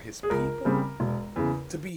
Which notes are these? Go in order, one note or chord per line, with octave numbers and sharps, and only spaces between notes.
G#4
C#2 A#4
C#3 G3 C4
E1
E2 C#3